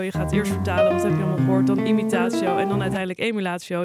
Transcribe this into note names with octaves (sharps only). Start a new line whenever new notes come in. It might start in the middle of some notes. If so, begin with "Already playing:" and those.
D#2
G3
F#2
D#5
F4
D#3
C3
A3
A#3
E4
G4
C2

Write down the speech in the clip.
Je gaat eerst vertalen, wat heb je allemaal gehoord? Dan imitatio en dan uiteindelijk emulatio.